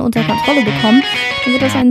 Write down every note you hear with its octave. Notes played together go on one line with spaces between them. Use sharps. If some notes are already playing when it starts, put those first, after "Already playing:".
D#3
A#5
B3
C#3
F#4
G#4
B3
C#5
C#5
G#2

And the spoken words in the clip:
unter Kontrolle bekommen, dann wird das ein